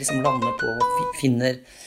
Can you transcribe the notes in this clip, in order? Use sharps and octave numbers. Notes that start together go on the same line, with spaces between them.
D#5
C5
C5
F#6
B4